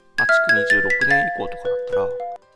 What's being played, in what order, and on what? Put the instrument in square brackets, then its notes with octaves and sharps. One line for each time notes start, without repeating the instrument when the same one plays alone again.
[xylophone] G#6
E5 F6
G#6
B4
A6
B4
B6
G#6
F5 A6
B4
B4
B4
F5